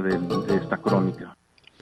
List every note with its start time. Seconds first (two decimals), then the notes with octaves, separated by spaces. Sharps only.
0.11 C#3 C4
0.30 A2 C3 B4 F#5 C#6
0.49 E3 C#4 E4 A#4
0.88 C#2 C#3 A#3 F4 F5 G5